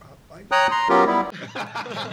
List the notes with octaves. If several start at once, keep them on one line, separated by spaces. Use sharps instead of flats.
C#5 G5 A#5 D#6 F#6
A#5 C6
F#3 B3 C#4 F4 G4 A#4
G3 B3 E4